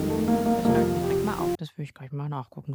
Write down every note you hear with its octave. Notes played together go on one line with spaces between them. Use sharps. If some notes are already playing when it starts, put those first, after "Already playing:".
Already playing: F2 D#3 G3
A3
A#3
A#3
F2 C3 F3 A#3
G4
F3 F4